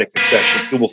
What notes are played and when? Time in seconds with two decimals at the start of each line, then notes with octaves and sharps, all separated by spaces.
0.18 A#3 B4